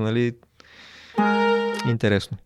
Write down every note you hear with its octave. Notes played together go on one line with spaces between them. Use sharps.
G#3 A#4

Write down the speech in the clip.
нали е интересно.